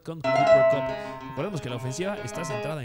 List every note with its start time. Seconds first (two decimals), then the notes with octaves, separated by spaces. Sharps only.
0.24 C3 E5
0.35 G#3 F5
0.47 E5
0.56 C3
0.72 C3
0.89 G#3
1.04 C3
1.21 C3
1.37 G#3
1.53 G#3
1.69 C3
1.85 G#3
2.01 G#3
2.17 G#3
2.33 C3
2.50 G#3